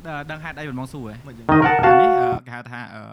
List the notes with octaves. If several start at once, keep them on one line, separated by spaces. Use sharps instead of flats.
D#3 D#5
A#4 F#5 A5
F#4 F5 A5